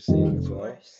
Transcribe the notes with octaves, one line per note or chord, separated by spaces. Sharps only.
F2 D#3 G3
F1